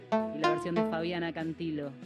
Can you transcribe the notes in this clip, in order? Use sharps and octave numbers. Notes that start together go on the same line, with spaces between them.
A3
F4
A3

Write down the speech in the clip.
y la versión de Fabiana Cantilo